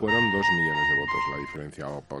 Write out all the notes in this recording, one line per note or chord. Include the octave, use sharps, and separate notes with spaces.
A#5
A#5
A#5
C6